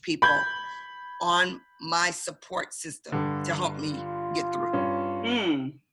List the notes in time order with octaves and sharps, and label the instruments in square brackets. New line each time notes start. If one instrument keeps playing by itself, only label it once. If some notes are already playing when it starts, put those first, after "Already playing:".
[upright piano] B5 G6 G#6
G2 D3
[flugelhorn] F4
[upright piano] G2 C#4